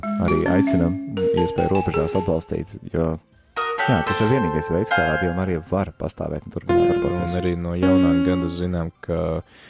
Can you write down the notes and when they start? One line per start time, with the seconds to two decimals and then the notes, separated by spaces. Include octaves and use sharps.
0.03 G#3
0.28 F#4
0.46 C#4
0.67 E5
1.17 A#4
1.37 A5
1.58 G5
1.75 G#5
1.94 G#4
2.15 A5
3.56 F#4 A#4 D#6
3.78 F#4 G4 A4 C#5
4.07 A4 C5 G5
4.91 C5 F5 G#5
6.69 F4
7.83 C#4